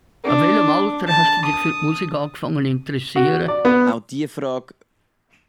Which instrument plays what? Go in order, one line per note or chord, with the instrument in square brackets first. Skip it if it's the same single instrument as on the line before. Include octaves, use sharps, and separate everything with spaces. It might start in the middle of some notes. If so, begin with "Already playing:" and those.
[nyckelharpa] D4
A5
D#6
[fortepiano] F#4
D5
B3